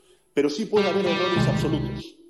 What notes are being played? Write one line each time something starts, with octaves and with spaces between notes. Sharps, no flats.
G3
G3
C2 C3 D#3 G#3